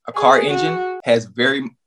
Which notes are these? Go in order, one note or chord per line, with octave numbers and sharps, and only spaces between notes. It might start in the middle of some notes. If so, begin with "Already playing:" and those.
G#4
F#4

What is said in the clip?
A car engine has very